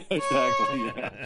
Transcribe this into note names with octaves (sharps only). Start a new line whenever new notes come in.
C#5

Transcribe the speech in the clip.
exactly. Yeah.